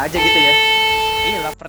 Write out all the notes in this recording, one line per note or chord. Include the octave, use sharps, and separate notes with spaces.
A4